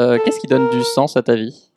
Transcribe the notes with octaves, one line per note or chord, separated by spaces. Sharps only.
A4
A#4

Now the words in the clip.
qu'est-ce qui donne du sens à ta vie?